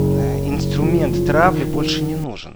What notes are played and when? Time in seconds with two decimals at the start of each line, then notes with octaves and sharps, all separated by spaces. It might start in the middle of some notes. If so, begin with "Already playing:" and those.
Already playing: F#1 C#3
0.21 F#1
0.52 F#1
0.82 F3
1.12 F3
1.44 D#3
1.74 D#3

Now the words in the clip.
инструмент травли больше не нужен.